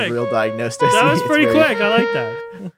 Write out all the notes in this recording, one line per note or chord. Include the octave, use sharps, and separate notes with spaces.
C#5
B4
C#5
A#4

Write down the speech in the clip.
have real diagnosis. that was pretty very- quick. I like that.